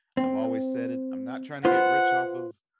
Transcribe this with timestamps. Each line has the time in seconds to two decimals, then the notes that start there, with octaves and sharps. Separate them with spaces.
0.17 C4
1.65 F4 B4 C5 F#5